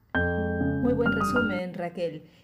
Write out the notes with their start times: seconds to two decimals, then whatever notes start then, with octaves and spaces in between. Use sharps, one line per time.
0.14 F2 G6
0.37 G#3
0.61 C#3
0.82 F1
1.06 G3 F6
1.20 D#6
1.28 G2
1.36 F6